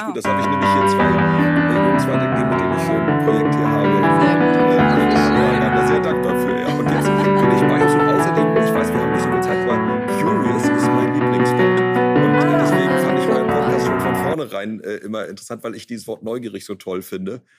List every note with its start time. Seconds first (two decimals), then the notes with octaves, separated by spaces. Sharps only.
0.25 G2
0.44 G2
0.62 G2
0.81 G3
0.99 E2
1.18 E2
1.38 D4
1.57 D4
1.75 G3
1.94 C3
2.14 C3
2.32 D2
2.52 F#2
2.71 E3
2.88 E4
3.08 D3
3.27 A3
3.45 D3
3.65 A2
3.84 G3
4.03 E3
4.21 D4
4.40 B3
4.59 B3
4.79 D2
4.97 D3
5.15 D2
5.35 B2
5.54 F#4
5.72 F#4
5.91 F#3
6.11 B3
6.29 B3
6.48 B3
6.67 D3
6.86 D2
7.05 G3
7.24 G3
7.43 B2
7.62 D3
7.81 A4
8.00 A4
8.19 E3
8.37 A3
8.56 A3
8.75 E2
8.95 B2
9.12 F#3
9.32 F#4
9.50 F#3
9.70 A2
9.88 B3
10.08 G3
10.26 A2
10.46 B2
10.63 D4
10.83 B2
11.02 B2
11.21 B2
11.40 B2
11.59 F#3
11.77 F#3
11.96 B3
12.16 D3
12.34 B4
12.53 E4
12.72 F#3
12.90 C4
13.09 F#3
13.28 A3
13.48 C2
13.67 B2
13.86 F#2
14.05 F#3